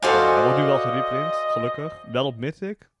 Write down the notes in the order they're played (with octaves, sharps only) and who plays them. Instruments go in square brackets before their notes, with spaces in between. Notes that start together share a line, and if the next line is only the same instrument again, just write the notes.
[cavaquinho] F#4 D5 F5 [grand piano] A4 C5 G#5 [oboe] D#5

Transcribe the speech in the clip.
En hij wordt nu wel gereprint, gelukkig. Wel op Mythic.